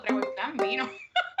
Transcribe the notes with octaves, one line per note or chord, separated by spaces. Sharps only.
C4
C5
G4 D#5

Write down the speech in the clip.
Trevor Clan vino.